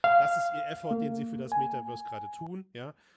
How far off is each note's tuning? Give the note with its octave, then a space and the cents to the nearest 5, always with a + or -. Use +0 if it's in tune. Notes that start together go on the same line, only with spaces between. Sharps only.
F5 -15
A#3 -30
G#5 +5